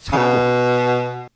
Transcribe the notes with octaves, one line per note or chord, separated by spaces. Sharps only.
C#3
B2